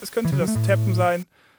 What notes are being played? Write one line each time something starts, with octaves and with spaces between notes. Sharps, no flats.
E3
C#3
F#3
A3
A2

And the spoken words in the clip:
Es könnte das Tappen sein.